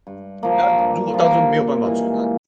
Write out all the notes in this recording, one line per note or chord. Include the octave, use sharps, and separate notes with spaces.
G2
F3 A#3
G2
F3 A#3
G2
E3 G#3